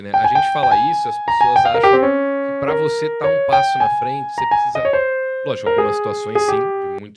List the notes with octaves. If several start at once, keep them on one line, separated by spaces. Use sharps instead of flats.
G5
G#5
G5
G5
G#5
A#5
G#5
G5
F5
A#4
G4
C4
C#4
A#4
C#5
G5
G#5
A#5
G#5
D#5
C#5
C5
A#4
G#4
G#4
G4